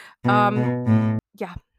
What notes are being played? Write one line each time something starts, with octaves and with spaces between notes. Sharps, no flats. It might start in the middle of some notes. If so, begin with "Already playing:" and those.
B2
B2
A2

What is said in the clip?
Ähm, ja,